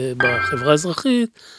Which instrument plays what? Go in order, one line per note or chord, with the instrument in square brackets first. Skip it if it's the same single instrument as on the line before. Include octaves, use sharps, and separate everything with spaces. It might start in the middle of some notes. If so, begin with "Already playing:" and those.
[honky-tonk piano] G6
D7
C7
E6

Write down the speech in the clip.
בחברה האזרחית,